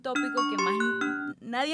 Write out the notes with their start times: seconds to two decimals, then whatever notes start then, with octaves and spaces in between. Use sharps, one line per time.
0.15 D4 F6
0.37 C#6
0.59 G4 C6
0.80 F#6
1.01 D4 F6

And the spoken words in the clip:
tópico que más nadie